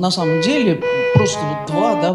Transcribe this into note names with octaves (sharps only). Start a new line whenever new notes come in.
B4
B4
G#3
D4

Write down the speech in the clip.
на самом деле просто вот два да,